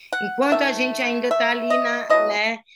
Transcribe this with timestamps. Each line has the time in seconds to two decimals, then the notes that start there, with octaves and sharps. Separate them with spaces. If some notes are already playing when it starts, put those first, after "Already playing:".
0.13 F#5
0.51 D#3 A3 E5
1.31 E5
1.70 D#5
2.09 B2 F#3 C#4 E4 D#5